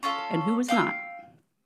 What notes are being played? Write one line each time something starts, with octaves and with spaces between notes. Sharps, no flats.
C#4 F4 A4
F5 G5 D#6 E6